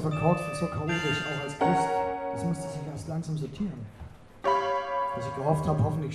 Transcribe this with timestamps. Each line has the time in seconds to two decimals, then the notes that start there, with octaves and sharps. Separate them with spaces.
0.11 D5 D#6 E7
0.89 F5 A5 G6 A6 C7 D7 F#7
1.61 C#4 A#4 F#5 A#5
4.44 G4 C#5 F5 B5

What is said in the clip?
verkorkst und so chaotisch, auch als Christ. Das musste sich erst langsam sortieren. Dass ich gehofft habe, hoffentlich